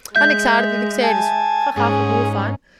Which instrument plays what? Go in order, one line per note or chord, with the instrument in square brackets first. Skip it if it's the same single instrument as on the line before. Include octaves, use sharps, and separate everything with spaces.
[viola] G#3 [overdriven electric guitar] E5 [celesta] G6
[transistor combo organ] G#5 A5
[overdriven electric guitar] G#2 [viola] C#4 [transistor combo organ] G#4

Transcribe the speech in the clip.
ανεξάρτητη, ξέρεις. Χαχά, χουχού, φαν.